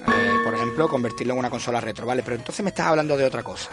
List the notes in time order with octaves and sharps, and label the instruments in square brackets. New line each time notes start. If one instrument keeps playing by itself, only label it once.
[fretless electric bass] A#3 [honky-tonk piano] C#6 G#6 A6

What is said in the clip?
Eh, por ejemplo, convertirlo en una consola retro, ¿vale? Pero entonces me estás hablando de otra cosa.